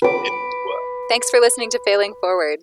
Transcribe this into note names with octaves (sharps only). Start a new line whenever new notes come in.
B4 D6